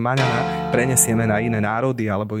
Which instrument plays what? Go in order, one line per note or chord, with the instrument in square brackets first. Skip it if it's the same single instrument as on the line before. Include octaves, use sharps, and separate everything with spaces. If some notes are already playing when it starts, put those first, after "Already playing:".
[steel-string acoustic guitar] D2 F3